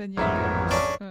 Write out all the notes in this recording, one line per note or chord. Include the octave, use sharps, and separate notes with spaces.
A1 F2 G#2 B3 A#4 C#5 E5
C#4 D4